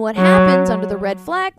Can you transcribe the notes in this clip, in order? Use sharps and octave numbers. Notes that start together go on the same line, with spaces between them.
F#3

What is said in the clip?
what happens under the red flag